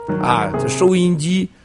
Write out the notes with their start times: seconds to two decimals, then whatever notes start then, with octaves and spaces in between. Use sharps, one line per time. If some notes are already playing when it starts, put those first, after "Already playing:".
Already playing: A#4
0.08 D#3 F#3
0.54 C3 G#4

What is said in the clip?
啊、收音机